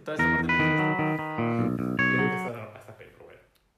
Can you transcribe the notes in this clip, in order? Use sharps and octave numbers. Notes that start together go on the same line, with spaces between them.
E2 A#4
E2
B4
D#3
F#3
D#3
D#3
A#2
B1
B1
B1 C#5
F#3